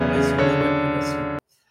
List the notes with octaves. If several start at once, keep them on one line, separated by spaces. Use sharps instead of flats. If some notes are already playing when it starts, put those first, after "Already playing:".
Already playing: E2 C#3 F#3 B3 D5 E5
C#3
D3 C#5
D3